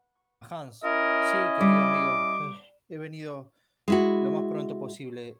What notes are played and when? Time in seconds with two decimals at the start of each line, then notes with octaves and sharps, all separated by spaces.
0.84 C#4 E4 A#4 D#5
1.61 G3 D6
3.88 G#3 E4 F#4